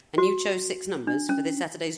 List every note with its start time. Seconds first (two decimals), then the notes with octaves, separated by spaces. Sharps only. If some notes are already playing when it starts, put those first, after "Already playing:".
0.18 F#4
1.07 D4
1.29 C#4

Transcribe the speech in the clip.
and you chose six numbers for this Saturday's